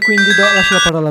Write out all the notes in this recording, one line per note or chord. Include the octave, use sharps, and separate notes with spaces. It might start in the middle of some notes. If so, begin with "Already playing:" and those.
B6
G6
G#6
D6
F7
F#6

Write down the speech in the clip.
quindi do... lascio la parola